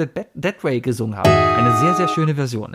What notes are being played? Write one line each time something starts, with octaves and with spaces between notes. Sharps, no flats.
F2 G#2 D#3 D#4 F#4 G#4 E5 D#6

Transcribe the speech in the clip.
It That Way gesungen haben. Eine sehr, sehr schöne Version.